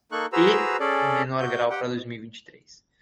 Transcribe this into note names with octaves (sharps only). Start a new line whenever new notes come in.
A#3 D#4 A4 C#6 F#6
F#4 G#4 B4 C5 A#5 E6
C#4 G#4 A4 D5
F#4 G6
G4 F#5 G5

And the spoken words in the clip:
e em menor grau para 2023.